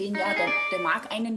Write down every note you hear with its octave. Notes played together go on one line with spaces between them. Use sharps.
D#4
D#4
G#4
D5